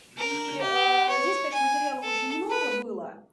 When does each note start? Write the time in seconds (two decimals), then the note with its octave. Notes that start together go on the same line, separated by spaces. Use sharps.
0.18 A#4
0.61 G4
1.10 C#5
1.53 G#5
2.03 A4
2.50 B4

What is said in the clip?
И э, здесь, конечно, материала очень много было.